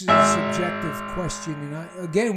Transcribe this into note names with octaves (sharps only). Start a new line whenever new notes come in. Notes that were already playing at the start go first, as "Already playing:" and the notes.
G#1 E5